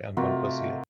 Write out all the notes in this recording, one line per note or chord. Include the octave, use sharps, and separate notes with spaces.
C3 A3 F4 F#4 A#4 D#5 E5